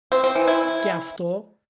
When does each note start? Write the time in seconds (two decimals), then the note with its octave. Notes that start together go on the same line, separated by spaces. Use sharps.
0.12 C4
0.24 C4
0.35 E3
0.47 E4